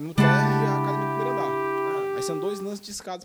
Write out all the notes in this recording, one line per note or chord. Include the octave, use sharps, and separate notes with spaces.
C#3 G#3 D4 E4 G4 F#5 A5